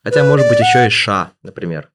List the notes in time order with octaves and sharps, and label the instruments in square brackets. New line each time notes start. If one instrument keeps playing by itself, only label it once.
[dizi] B4
D5
F#5